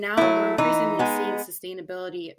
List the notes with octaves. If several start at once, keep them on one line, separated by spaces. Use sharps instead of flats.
F#3 A3 E4
E3 D#4
G#3 B3